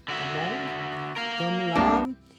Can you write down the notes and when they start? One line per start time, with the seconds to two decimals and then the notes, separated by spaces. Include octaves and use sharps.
0.08 D3 F#4 E5
1.16 A#4 F5
1.75 C2 A#3 D4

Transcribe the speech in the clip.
tá bom? Vamos lá.